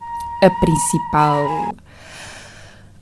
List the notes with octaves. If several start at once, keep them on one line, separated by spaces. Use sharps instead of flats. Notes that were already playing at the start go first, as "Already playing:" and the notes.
Already playing: A#5
B5
A#5
G#5